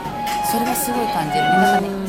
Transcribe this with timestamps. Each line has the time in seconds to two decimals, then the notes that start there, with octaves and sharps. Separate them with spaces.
0.10 G#5
0.70 G#5
1.30 F#5